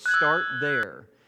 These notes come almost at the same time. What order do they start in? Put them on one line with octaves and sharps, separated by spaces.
F#6 G#6 F#7 E6